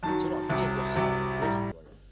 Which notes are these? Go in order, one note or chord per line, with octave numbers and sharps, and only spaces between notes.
F#2 D#3 F#3 A5
C2 C3 F#3
C2 C3 F#3
A2 G3 A#5